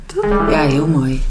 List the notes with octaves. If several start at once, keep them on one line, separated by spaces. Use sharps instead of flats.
G#3
G3
E3
A3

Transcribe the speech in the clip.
ja, heel mooi.